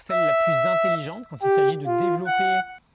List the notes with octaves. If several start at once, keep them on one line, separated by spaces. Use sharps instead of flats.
E5
G4
F4
F#5